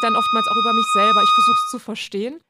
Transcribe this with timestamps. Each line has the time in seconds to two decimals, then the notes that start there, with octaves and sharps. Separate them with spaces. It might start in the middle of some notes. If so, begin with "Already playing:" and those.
Already playing: D#6
0.85 D#6